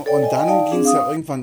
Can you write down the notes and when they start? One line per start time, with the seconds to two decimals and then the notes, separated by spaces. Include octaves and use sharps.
0.06 A4 C#5 D5 G5
0.23 D#5 G5 G#5
0.48 D#4 D5 F5 G5 A5
0.71 C4 D4 G#4
0.85 F5 D#6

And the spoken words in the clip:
und dann ging es ja irgendwann